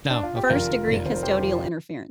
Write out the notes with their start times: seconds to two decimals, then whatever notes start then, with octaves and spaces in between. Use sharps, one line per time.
0.10 D4
0.23 F4
0.36 G4
0.49 F1 F4 A#4
0.68 F1
0.87 F1
1.05 F1 C5
1.15 A#4
1.23 F2 G4 C5
1.43 F2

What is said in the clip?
No. Okay. First degree Yeah. custodial interference.